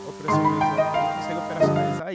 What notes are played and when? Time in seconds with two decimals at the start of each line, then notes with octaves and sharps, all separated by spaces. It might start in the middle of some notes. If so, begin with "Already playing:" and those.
Already playing: G2
0.28 G#2 D#3 C6
0.45 B5
0.61 G5
0.77 D#5
0.94 F5
1.59 G2 D3 F3 D#5
1.76 F5